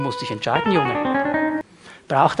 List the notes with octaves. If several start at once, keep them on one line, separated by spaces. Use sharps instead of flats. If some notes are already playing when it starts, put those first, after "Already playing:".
Already playing: B4
A#4
A4
G#4
F#4
D4
C4
C#4
D4
D#4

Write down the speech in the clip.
musst dich entscheiden, Junge. Braucht